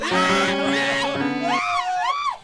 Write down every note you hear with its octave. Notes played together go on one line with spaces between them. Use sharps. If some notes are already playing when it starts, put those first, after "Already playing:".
Already playing: A3
F#3 C#4
G3
G3
C#3
C#3
D3 B3